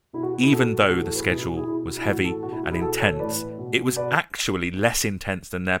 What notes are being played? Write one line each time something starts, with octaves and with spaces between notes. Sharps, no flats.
B2 E4
F#4
F#4
E4 G#4
B2 F#4 A4
A2 E3 F#4 A4
F#4 A4
G#4 B4
B2 E4 G#4
E4
F#4
E4 G#4
B2 E4
F#4
E4
A2 E3 F#4
F#4 A4
B2 F#4
E4
F#4
E4 G#4
B2 F#4 A4
A4 C#5
A2 E3 B4 D5
B2
B2 B4 D5